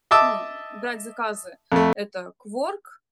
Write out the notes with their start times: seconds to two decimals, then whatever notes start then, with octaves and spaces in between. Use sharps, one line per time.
0.11 D#5 E5 A5 D6 E6
1.72 F2 A3